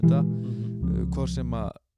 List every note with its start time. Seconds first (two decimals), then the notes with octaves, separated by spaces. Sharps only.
0.03 A#2 E3 G#3 E4 G4
0.81 C#2 C#3 F3 C4